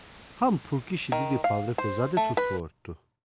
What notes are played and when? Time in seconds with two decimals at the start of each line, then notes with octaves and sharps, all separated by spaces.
1.12 D#3
1.44 F5
1.78 C5
2.17 A3
2.37 B4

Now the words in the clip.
ჰამ ფურკიში დიდი ფავრეფე ზადე თუთხო ორტუ